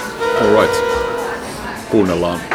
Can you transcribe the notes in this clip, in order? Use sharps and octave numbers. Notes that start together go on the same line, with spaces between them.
A#4 B4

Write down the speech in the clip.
Alright. Kuunnellaan